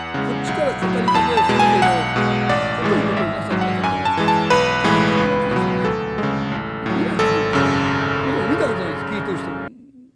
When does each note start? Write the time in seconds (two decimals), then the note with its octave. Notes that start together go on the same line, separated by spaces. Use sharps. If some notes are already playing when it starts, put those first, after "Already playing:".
Already playing: E2 F#5
0.14 C#3 G#3
0.47 B1
0.82 A2 F#3
1.08 B5
1.14 E2 A5
1.37 A5
1.49 B2 G#3
1.59 G#5
1.82 B1 F#5
2.16 B2 G#3
2.49 A1 D5
2.82 A2 E3 G#3
3.17 G#1 E5
3.50 G#2 F#3
3.61 F#5
3.83 F#2 G#5
4.05 A5
4.17 E3 G#3
4.28 A5
4.50 B1 B4
4.84 A2 E3 G#3
5.17 C#2
5.51 B2 F#3
5.84 D2 A4
6.18 C#3 G#3
6.52 A1
6.86 A2 F#3
7.19 G#1 A4
7.53 F#2 C#3